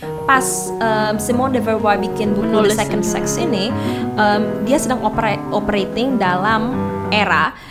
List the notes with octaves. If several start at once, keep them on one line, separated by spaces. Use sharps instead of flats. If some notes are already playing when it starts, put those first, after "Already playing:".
D#3
D#3
F#3
F#3
F#3
C#3
G#3
E2
G#2
C4
A#3
A#3
F#3
C#3
E3
E4
C#3
C#3
F3
G#3
C#3
A#3
C#4
G#2
B2
B2
G#3
E3
C3
A3
A3
C3
D3
D3
C3
G#3
E3
C4
G3
D3
C3
E3
G2
G2
F#2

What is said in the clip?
Pas um, Simone de Beauvoir bikin buku Menulis The Second ini. Sex ini, um, dia sedang opera- operating dalam era